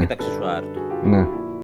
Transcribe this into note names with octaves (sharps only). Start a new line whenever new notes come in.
F#2 D3 G3 A4 B4
F#4 G#4
F4 G4
E4 F#4
E4 F#4
A#2 F3 E4 F#4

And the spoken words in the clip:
και τα αξεσουάρ του. Ναι.